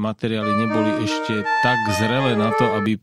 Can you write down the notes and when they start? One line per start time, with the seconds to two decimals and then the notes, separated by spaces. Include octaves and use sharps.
0.42 D5
0.69 D#4
1.10 A#4
1.45 A5
1.88 D#5
2.18 G#4
2.37 D5
2.50 A4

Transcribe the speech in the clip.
materiály neboli ešte tak zrelé na to, aby